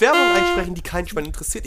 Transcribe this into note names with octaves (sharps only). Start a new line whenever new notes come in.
F4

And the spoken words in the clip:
Werbung einsprechen, die keinen Schwein interessiert.